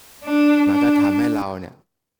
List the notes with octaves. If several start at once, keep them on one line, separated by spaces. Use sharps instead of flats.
D4
D4